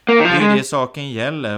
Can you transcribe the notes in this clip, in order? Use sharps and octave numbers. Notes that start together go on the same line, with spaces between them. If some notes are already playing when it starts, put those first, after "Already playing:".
A#3
D#3
F3
G#3